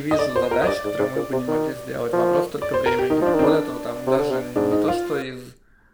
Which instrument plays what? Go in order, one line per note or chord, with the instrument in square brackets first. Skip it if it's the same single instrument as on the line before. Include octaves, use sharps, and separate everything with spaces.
[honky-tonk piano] D#5
[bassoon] D3 [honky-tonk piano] D5
[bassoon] A#2 [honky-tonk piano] C5
[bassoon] A#2 [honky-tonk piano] A#4
[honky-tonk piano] D#5
[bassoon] G2 [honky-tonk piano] D5
[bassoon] G#2
G#2
A#2
C3
D#3
F3
[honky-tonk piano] D5
C5
A#4
G4
[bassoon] D#3 [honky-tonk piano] D#4
[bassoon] F3 [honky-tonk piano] D4
[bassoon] D#3 [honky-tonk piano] C4
[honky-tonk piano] D4
[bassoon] C3
D3
C3
[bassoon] G#2 [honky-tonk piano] D4
[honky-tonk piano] D#4
F4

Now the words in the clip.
вижу задач, которые мы бы не могли сделать. Вопрос только времени. Более того, там даже не то, что из